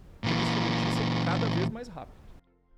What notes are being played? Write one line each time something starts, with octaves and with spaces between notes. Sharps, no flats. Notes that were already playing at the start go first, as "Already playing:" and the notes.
A#2 E3